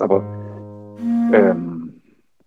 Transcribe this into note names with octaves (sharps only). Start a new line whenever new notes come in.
G#2
A#3